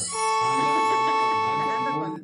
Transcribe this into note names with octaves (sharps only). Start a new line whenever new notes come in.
A4 C#6